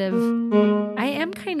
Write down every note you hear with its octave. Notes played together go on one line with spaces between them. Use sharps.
A#3
G#3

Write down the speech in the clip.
of I am kind